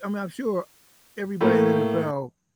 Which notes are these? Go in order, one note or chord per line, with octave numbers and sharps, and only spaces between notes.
A2 A3 A#3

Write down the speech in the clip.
I mean, I'm sure everybody in the NFL